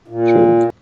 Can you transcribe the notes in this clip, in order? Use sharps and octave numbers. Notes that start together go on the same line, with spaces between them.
A#2